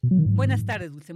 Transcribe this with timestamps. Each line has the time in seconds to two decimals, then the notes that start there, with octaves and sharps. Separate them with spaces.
0.03 B2
0.11 F#3
0.18 D#3
0.26 G#2